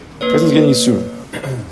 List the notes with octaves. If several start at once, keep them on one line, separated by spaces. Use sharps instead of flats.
A#3 B4 C#5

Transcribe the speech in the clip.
The person's getting yisurim.